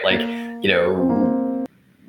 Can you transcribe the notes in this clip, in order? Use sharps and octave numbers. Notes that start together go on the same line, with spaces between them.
A#3
C4
A#3
C4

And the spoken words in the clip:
Like you know